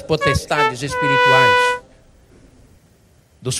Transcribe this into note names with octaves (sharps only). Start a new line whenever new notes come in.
C#5
A4
B4